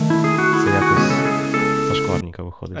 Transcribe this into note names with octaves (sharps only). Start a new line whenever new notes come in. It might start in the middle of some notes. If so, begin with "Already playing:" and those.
Already playing: D#3 A3
E4
G#4
F#4
E4
G#4
F#4
C#3 G#3 B3 E4 G#4
A4
G#4
A4